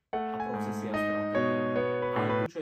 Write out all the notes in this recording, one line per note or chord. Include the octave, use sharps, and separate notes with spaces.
A3 F#5
G#5
G#2
D#4 D#5
B2 C#5
B3 C#5
B4
A2
B4